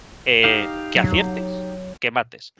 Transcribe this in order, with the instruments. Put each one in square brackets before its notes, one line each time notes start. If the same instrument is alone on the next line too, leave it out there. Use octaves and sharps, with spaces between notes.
[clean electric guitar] D#4 G4 F5
[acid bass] F#3